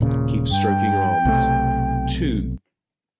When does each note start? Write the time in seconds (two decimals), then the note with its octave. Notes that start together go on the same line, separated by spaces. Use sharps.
0.01 D#1 A#2 C#3
0.51 G2 G5
1.25 B1 C3 A3